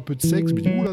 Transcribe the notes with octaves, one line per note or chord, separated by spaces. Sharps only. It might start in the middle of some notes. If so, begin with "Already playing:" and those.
E3
F#3